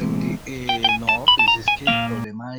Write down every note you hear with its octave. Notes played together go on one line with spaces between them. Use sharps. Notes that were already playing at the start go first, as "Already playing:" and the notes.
Already playing: E2 C3 E3 G#3 C4
G5
G5
G#5
A5
B5
A5
A#5
G#5
A#2 F3 A#3 F5